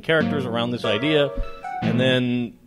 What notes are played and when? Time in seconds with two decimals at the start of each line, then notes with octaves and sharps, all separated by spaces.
0.20 G#2 F#3 A#3
0.84 A#4 C#5 E5 D6
1.43 E6
1.63 F#5 G5
1.82 A#2 E3 F3 A3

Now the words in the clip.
characters around this idea, and then